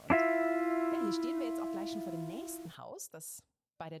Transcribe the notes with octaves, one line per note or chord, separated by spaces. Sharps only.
D4 E4 F4 E5